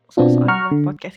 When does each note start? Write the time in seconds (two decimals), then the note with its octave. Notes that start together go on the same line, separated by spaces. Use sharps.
0.17 B2 B3 C4 D4 F4
0.48 F#5 A#5 C#6 F6
0.71 D3